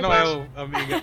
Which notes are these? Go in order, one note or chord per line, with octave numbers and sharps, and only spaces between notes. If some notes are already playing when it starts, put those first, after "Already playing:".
A4